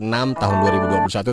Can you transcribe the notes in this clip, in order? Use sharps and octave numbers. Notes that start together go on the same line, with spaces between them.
D#5
E3
A3
D5
D4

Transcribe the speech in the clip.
6 tahun 2021